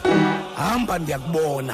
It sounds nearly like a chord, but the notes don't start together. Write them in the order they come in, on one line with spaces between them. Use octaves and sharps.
F#4 E3 G3 D#3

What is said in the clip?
Hamba ndiyakubona.